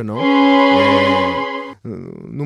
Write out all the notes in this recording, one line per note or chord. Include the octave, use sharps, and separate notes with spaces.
C#4 G#4 B4 B5 C6